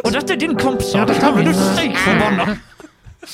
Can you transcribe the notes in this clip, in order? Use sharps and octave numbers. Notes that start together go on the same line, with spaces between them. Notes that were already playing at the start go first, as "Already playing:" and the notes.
B2 G3 B3 G4
B2 G3 B3 G4
B2 A#3 C#4 G4
B2 A#3 C#4 G4
C#2 C#3 E3 G3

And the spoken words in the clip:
Og dette er din kampsak! Ja, dette er min... du steik forbanna!